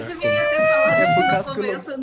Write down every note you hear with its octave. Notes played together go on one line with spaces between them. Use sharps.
D5
D#5
E5
F5
F#5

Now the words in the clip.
Eu deveria ter falado é isso no começo, lobo...